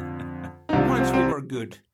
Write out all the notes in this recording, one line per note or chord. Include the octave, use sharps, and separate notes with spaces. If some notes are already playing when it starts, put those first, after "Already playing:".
Already playing: F2 D3
D#4
C2 C3 F3 D4
C4
C4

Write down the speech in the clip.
Once we were good.